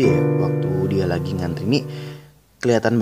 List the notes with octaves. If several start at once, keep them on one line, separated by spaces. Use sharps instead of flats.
B2 D3 B3 F4 A#4 D7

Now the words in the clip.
ya waktu dia lagi ngantri ini kelihatan